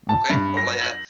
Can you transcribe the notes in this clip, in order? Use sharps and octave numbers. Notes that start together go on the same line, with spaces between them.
A5
G2
A#6
F#7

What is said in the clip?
Okay? Tohle je,